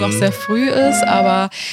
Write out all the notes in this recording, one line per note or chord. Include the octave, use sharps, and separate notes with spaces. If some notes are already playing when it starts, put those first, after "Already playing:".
Already playing: B4
C#5
A#2 G#3 B3 F5